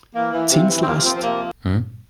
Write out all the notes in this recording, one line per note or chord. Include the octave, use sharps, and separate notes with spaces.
E3 A#3
E3
C3
E3
C4
F3 A#3
F3 C4
C4
C3 A#3